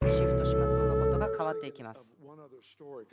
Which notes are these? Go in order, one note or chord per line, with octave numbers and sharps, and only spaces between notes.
C2 B2 E3 A4 C#5